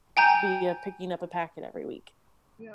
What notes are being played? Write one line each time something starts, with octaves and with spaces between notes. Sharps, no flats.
G5 G#5 A#5 G6